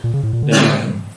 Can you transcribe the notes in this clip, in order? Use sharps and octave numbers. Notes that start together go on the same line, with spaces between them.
A#2
C#3
A2
A#2
D3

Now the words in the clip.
de,